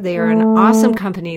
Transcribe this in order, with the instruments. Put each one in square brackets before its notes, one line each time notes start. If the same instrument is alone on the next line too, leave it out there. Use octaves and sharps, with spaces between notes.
[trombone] A3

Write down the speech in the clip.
They are an awesome company.